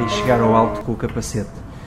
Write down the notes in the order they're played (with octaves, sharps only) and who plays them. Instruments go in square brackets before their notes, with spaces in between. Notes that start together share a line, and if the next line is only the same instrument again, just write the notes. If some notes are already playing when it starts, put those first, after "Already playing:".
Already playing: [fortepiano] G#2 [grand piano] F4
[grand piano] G#3
D#4